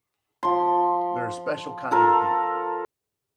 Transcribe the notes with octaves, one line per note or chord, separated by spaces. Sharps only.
F3 C6
F4 A4 A#4